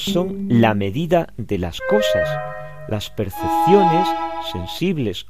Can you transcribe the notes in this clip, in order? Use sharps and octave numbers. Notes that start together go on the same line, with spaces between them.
G3
C5
D#5
D3
E4 G#5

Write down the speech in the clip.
son la medida de las cosas. Las percepciones, sensibles